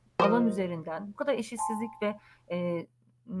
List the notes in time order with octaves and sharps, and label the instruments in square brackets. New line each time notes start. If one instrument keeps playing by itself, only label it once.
[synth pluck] F3 A#4 D#5 [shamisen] C5 [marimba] C6 F6
[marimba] G#5 A5 C6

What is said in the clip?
alan üzerinden bu kadar eşitsizlik ve e,